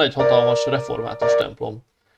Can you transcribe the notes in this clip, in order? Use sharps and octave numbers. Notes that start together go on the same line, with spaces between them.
A#4 D5
A#4 D5